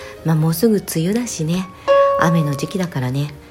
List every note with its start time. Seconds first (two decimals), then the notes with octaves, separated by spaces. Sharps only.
1.88 C#5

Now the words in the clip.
まあもうすぐ梅雨だしね。雨の時期だからね